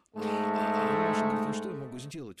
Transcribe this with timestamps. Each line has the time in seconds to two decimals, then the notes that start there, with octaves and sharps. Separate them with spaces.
0.16 G#2 G#3 A3